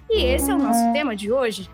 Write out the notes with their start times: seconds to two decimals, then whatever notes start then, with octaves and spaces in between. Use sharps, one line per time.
0.11 C#2
0.41 C#4
0.67 A#3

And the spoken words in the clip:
E esse é o nosso tema de hoje.